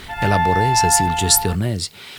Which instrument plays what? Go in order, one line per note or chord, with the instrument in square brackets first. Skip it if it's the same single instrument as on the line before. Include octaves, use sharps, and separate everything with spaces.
[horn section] F5 A5